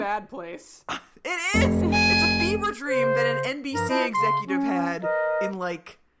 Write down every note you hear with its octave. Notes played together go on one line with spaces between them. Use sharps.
F1
G#5
C#3 C5
G2 F3 A#4 A#5
E4 F4 C5 D#5 A5
C#3 C6
C#4
A#4 B4 D#5